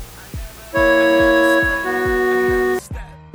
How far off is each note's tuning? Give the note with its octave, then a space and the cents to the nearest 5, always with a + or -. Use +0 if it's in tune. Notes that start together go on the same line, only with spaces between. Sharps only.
A#3 +0 E4 +0 C#5 +0
B3 -30 F#4 +0